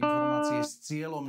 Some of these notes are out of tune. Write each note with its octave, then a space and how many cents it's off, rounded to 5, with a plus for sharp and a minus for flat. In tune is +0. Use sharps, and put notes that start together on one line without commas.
D4 +25